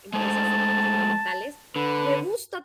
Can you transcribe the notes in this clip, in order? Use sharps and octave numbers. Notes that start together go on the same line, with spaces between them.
G#3 A3 C5 A5
D3 B4